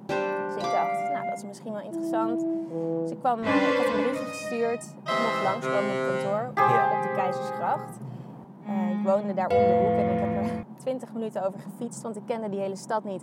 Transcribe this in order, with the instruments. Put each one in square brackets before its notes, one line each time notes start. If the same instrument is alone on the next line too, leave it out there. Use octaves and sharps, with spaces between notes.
[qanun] G3 D4 C5
[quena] F5 [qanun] B5 D6
[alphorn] E4
E3
[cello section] C#4 D4 B4 C5
D#5
[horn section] C3 E3 C5 D#5 E5
C3
[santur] G4 G#4 C5
[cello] G#3
[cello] F2 A2 [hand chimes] B4 F5